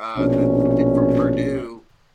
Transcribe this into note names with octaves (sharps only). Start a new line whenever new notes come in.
A#1 B2 C#4 D4